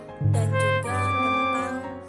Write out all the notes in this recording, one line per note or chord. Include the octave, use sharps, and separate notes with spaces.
G#2 D3
C5
G2 D6 G#6 D7
C4
G6